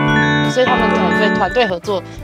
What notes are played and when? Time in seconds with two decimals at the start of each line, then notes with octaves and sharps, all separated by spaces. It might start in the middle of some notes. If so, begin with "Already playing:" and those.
Already playing: D3 A3 D4 F#4 B4
0.08 F#6
0.16 A6
0.22 G#6
0.67 F#3 A3 D4 G#4
1.11 A6